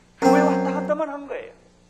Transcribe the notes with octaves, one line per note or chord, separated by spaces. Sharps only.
F#2 C4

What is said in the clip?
교회 왔다 갔다만 한 거예요.